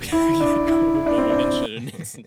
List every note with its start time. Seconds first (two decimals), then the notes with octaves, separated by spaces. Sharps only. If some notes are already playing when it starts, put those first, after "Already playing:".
0.12 E4
0.40 D4
0.68 E4
0.95 E4
1.06 D4
1.18 C4
1.30 D4